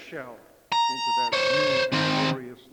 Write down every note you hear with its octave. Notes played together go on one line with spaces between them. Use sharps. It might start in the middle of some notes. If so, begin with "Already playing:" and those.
A#5
C5 C#5
D#3 C4